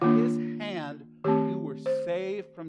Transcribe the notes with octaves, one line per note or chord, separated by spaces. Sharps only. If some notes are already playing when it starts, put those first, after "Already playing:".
D#3 A#3 D4 F4
D#3 A3 C4 G4
C5